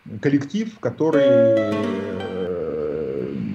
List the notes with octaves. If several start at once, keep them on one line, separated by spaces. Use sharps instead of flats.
C#4
E5
A3
A#3
G5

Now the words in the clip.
коллектив, который э,